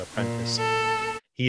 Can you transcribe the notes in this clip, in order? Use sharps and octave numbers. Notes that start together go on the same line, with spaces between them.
A#2
A4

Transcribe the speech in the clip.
Apprentice. He